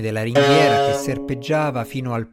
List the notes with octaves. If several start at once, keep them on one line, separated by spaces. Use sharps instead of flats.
C#3